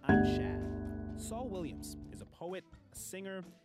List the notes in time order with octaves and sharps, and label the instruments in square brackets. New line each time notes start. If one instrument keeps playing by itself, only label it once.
[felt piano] G1 D2 G4 F#5 G#6